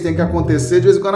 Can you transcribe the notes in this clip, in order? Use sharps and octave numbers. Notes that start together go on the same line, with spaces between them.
G2
F3
E2
B2
B2